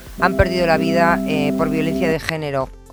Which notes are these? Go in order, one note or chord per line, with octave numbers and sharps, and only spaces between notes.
G3 C4 G4 E5
G3 C4 G4 E5
G3 C4 G4 E5
G3 C4 G4 E5